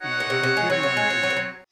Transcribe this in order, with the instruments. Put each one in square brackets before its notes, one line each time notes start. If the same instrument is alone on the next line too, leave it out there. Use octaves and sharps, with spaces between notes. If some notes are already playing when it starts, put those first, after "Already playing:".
Already playing: [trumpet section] D#4 F#4 C#5 F#5
[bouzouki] A#2
C3
C3
G#3
[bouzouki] F#3 [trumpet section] C4 F#4 C#5
[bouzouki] F#3
G#3
F3
F#3
F3
F#3